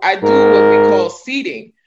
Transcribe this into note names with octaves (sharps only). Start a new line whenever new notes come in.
G#2 A#4